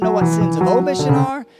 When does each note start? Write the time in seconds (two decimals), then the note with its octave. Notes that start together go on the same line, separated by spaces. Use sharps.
0.02 F#3
0.21 E3
0.41 E3
0.61 F#3
0.80 F#3
0.99 D3
1.09 C#3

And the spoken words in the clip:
know what sins of omission are?